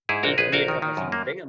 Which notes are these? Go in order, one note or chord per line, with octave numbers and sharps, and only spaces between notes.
G#2 E4 G#4
A#1 F#4 A#4
A#1 G#4 B4
A#1 F#4 A#4
D#3
D#3
F#2
A#3